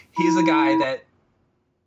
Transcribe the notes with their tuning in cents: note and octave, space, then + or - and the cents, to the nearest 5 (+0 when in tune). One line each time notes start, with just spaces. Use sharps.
E4 -35